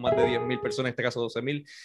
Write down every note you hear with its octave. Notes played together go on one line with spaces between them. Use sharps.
E5
G#4
A#4
G#4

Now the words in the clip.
más de 10.000 personas, en este caso 12.000.